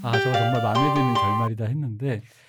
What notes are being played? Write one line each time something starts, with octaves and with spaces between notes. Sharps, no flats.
G4 G5
D5 F5
D5
G4 C6
G4
D5 C6